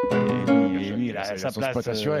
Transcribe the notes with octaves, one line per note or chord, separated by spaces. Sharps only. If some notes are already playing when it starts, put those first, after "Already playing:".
Already playing: B4
B2 G#3 B3
B2
A#3 C#4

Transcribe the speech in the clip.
Ouais, et lui, et lui, il a sa place assuré.